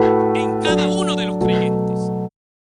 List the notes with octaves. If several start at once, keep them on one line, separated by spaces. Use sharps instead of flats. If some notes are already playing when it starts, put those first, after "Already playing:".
Already playing: A2 A3 F#4 B4
F#3 D4 A4
B2 F#3 A3